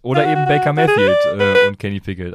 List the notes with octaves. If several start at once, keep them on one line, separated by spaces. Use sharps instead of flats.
F4
F#4
F#4
F#4
F#4
G#4
B4
D5
B4
B4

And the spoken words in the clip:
Oder eben Baker Mayfield äh, und Kenny Pickett.